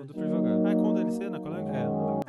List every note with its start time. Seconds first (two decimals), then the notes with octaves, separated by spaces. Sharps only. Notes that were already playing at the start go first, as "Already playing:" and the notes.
0.15 F#3 A#3 D#4
1.47 F#2 D#3 G#3 C#4 F#4